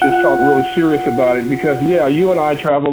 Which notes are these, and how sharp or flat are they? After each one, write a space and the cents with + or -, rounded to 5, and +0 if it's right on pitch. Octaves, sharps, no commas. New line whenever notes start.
F4 +0 F#5 +0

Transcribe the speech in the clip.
just talk really serious about it because, yeah, you and I travel